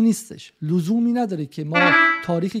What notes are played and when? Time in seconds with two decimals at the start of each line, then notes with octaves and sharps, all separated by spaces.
1.74 D4
1.80 C#4
1.85 D4
1.90 E4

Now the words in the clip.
نیستش. لزومی نداره که ما تاریخی